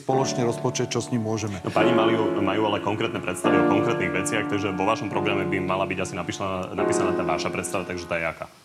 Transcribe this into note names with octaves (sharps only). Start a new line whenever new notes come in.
D3 F#3 A3
E3 G#3 C#4 F4 A4
D3 F3 A#3 D4
D3 F3 G#3
F3 G#3 C4 D#4 F#4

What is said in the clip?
spoločne rozpočet, čo s ním môžeme. No, pani majú, majú ale konkrétne predstavy o konkrétnych veciach, takže vo vašom programe by mala byť asi napísaná, napísaná tá vaša predstava, takže tá je aká?